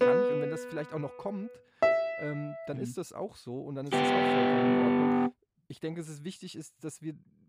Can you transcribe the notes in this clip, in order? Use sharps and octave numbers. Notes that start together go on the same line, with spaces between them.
B3
E5
B3 G4